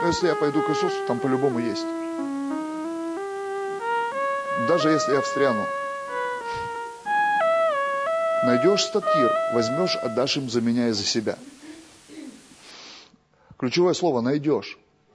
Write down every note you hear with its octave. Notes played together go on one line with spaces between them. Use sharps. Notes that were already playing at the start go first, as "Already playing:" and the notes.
Already playing: A#4
G#4
G#4
G4
G4
E4
C#4
D#4
E4
G4
A#4
C#5
C#5
D#5
C#5
B4
A#4
G#5
E5
C#5
E5
D#5
E5